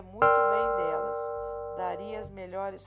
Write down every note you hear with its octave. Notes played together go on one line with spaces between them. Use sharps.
A#4 D5 G5 C6 E6 F6